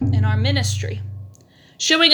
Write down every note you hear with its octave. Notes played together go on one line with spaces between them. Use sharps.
G2 B2 C4 C#4